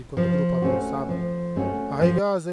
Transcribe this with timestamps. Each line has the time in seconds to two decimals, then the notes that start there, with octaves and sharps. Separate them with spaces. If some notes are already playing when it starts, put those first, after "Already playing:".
0.17 F3
0.62 A3 C#4 F#4
1.08 F3
1.56 A3 C#4 F#4
2.01 F3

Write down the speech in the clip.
enquanto o grupo avançava. A Regaza